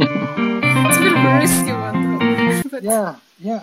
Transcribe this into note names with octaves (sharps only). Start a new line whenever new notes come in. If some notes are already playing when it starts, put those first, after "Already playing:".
Already playing: D4 D5
D3
G3 A#3
C3 D4 D5
C4 C5
D#5
F3 C4 D4 D5
D4 D5
C3 C4 C5
F3 C4
A2
F3 C4
A2 A#3 A#4
A#3 A#4
F3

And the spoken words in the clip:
It's a bit of a risky one, though. but Yeah, yeah.